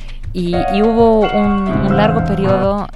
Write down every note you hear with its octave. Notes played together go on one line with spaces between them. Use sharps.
C#5 D#5 F5 F#5
F#5 C#6 F6 C7 E7 F#7
G#2 C#3 G3 E5
E2 C5 F5 F#5 E6
B2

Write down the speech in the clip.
y, hubo un, largo periodo